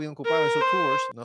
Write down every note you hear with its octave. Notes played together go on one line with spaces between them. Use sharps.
A#4
C5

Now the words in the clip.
bien ocupado en sus tours, no